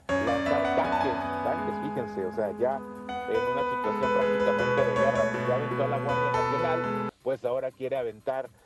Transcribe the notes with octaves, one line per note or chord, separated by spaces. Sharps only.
F#2 C#5
D5
B3 E5
F#5
F#2 G#5
A5
G#5
B3
G#3
G#3
G#3
B3
B3 F#5
B4
B3
B4
G#3 A4
B4
G#3 B4
B4
B2 B4
C#5
A3 C#5
C#5
B2
B2
B3 B4
A4
B3
B4
G#3 A4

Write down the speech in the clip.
lanzar tanques, tanques, fíjense, o sea, ya en una situación prácticamente de guerra, si ya aventó a la Guardia Nacional, pues ahora quiere aventar